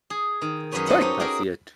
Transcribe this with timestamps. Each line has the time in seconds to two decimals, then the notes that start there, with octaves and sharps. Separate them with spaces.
0.10 G#4
0.42 D#3
0.72 F#2 G#4 B4 C#5 G#5
0.87 A4 C5 D#5 E5 F#5
1.01 D#4 G4 C#5
1.20 F#4 G#4 A#4 E5 G5